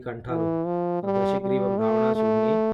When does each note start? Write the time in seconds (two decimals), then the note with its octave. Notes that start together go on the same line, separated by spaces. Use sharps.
0.29 E3
0.66 F3
1.03 G3
1.41 G3
1.78 A3
2.15 A3